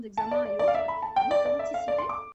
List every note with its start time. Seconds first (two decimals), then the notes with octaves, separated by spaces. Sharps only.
0.17 A5
0.31 D5
0.46 D5
0.59 D5
0.68 F5
0.75 E5
0.88 B5
1.02 A5
1.16 G5
1.31 D5
1.46 D5
1.59 E5
1.74 F5
1.88 D5
1.98 C6
2.09 D6